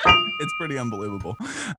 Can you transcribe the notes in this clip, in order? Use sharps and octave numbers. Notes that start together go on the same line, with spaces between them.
D#6 D7 F7